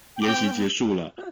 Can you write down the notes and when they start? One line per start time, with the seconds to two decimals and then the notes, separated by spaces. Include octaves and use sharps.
0.16 G5
0.21 D6
0.26 G5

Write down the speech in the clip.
研习结束了，